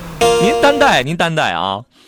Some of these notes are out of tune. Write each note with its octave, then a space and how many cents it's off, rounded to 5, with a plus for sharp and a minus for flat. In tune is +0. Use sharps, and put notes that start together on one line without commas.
A#3 +0 F4 -5